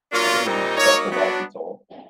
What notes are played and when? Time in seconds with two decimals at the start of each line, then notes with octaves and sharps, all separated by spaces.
0.10 F#3 A#3 D4 F4
0.44 A#2 G3 C4 D#4
0.76 F#3 A#3 D#4 C#5
1.10 F#3 B3 D4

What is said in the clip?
I think we've talked about it all.